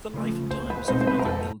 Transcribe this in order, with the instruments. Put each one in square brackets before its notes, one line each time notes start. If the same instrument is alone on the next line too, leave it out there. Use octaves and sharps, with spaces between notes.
[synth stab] C#3 F3 A3
[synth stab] C#2 [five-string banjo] C5
[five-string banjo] B4
[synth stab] B2 G#3 C4 D#4 [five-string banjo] C5
[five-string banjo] C5
B4
A#4
[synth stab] F2 [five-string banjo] A4